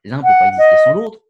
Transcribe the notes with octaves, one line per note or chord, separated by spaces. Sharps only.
F#5
D#5